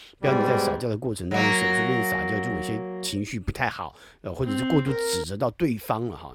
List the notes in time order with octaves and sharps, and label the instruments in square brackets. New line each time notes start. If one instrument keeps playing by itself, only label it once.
[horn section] G#2 B2 G3
[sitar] F#3 A#3
[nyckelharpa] C4
A#4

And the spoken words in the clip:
不要你在撒娇的过程当中随随便撒娇，就有些情绪不太好，呃，或者是过度指责到对方了哈。